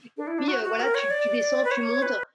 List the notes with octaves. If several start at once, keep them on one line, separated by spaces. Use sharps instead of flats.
D4
E4
D4
F#4
F#4
A#4
C#5
D5
D5
B4
C#5
B4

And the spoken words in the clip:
et puis euh, voilà, tu, tu, descends, tu montes